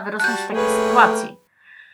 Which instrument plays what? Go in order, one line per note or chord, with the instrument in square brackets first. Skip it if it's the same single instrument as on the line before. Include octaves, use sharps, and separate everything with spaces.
[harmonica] G3 F#4 A5 [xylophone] F#6 G6
[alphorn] A3 [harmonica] A#3 C#5 G5 [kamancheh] G#4 B4